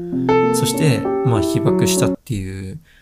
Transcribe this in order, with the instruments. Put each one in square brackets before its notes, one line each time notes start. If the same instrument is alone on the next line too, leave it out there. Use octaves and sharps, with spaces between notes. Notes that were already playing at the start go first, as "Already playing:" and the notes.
Already playing: [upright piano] F3
C3
[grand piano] A4
[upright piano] A#3
C#4
G4
E4
F#3
C#4